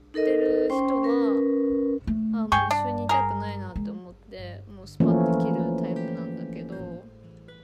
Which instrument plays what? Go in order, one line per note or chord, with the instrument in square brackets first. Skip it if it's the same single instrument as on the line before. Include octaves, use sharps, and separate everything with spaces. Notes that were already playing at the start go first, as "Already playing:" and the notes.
[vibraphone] D#4 A4 A#4 D#5
C#4 C5 G5 C6 C#6
C#4 A#4 B4
[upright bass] A3
[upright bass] G2 [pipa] G#4 G5 C#6
[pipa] D4
G#4 A#4
[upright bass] G#3
[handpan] E3 F3 A3 A#3 C#4